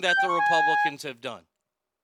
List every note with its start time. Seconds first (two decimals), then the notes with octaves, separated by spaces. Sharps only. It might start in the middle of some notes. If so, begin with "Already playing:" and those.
0.09 G6
0.19 G5
0.29 C#6
0.39 G#5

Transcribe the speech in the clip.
that the Republicans have done.